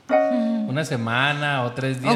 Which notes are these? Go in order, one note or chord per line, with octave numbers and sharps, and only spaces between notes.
C#4 D#5 F#5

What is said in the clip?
una semana o tres días.